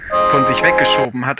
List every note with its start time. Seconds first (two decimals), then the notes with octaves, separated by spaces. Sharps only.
0.12 F3 G#3 C4 D#4 C5 D#5
0.62 G#4 C5